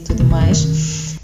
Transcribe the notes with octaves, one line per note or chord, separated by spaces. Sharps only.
A3
B2
D3
F#2
D#3